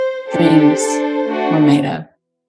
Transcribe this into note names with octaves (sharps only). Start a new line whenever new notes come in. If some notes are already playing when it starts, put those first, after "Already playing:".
Already playing: C5
D4 G4 A4 C5
D4 A4
A3 D4 F#4 A4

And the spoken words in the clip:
dreams were made of